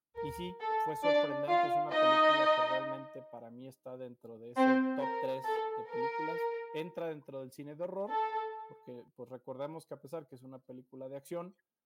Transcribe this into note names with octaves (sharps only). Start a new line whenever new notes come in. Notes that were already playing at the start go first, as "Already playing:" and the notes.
A#4
A4
D4 D5
F4 F5
D#4 D#5
C4 C5
A#4
A4
A#4
A4